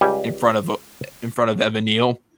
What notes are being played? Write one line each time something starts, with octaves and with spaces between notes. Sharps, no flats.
C#2 G3 G4 G#5